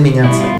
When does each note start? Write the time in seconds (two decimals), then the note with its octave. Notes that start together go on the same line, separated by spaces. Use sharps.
0.24 B2 G3 E4
0.41 F4